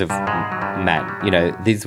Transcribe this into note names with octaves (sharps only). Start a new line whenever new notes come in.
G2 G3
G#2 G#3
F#3
G2 G3
F#3
G3
F#2 F#3